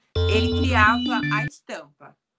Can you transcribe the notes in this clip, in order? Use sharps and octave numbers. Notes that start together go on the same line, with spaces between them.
F2 A4
B3
F2
B3
B3
D4
D3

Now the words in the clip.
ele criava a estampa.